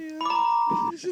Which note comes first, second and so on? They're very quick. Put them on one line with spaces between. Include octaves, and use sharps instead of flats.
B5 D6 A#5